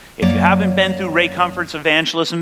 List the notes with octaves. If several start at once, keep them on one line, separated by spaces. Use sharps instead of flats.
F#2 F#3 A#3 C#5 D5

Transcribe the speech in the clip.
If you haven't been through Ray Comfort's evangelism